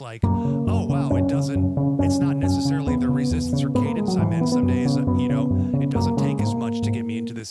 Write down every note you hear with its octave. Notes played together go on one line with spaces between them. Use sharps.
F#2 A#3
C#3
F#2
C#3
F#2 C#4
C#3
F#2
C#3
F#2 C#4
C#3
F#2 C#4
C#3
E2 B3
C#3
E2
C#3
G#2 B3
A#3
G#3
F#3
G#2 E3
E3
B3
B3
F#2
C#3
F#2 B3
C#3
F#2
C#3
F#2 A#3
C#3 G#3
G#2 A#3
G#2